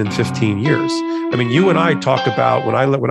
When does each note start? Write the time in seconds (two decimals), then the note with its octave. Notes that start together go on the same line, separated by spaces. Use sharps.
0.06 F#2 C3
0.65 E4
1.32 F#4
1.56 F#3 C#4
2.17 C5 G5